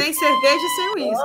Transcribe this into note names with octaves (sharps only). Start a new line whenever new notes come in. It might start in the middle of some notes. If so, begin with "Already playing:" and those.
C6
B5